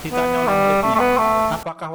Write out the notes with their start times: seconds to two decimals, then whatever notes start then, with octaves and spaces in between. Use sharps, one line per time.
0.12 B3
0.47 G3
0.83 A3
0.95 A3
1.00 B3
1.18 A3